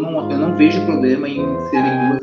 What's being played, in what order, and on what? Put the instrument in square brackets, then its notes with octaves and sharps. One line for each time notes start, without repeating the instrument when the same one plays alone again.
[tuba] G#2 [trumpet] F4
[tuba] E2 [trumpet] C5
[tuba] C3 [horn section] D#3 G5 G#5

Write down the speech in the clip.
não, eu não vejo problema em serem duas